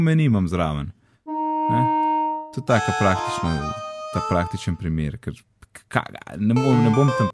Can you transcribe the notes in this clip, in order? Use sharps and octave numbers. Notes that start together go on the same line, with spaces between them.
D#4
A4 F#5 G#5
D#4 F4
G5
D#5
A4
A4
D3
D6
C5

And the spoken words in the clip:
meni imam zraven. Ne. To je taka praktična, ta praktičen primer, ker ka, ne, bom, ne bom tam